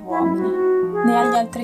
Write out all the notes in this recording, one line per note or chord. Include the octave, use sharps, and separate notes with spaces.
E4
E4
F#4
F#4
G#4